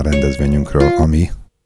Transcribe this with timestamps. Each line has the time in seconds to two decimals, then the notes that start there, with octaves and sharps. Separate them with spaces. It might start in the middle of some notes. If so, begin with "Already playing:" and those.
0.12 C#5
0.80 F4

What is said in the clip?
rendezvényünkről, ami